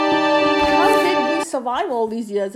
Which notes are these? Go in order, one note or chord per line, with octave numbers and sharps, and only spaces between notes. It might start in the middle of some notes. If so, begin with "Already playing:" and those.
Already playing: D#4 G4 D5 A5
D#4
D4
D4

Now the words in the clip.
how did we survive all these years?